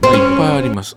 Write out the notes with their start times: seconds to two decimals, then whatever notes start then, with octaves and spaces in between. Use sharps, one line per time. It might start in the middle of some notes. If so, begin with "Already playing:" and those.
0.03 C4
0.13 C#4